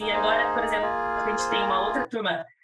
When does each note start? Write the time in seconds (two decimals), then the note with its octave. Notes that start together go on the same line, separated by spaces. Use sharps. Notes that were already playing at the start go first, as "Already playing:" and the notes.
Already playing: A#3 D#4 G#4
0.15 C5
0.82 A#3 F4 G#4
1.39 C5
1.50 A#4